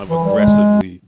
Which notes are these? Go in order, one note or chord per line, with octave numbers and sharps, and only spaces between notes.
E3
G3
G#3